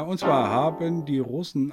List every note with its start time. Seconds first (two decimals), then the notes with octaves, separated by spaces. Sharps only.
0.22 G3 C#4 D#4 F4 A4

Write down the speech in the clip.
und zwar haben die Russen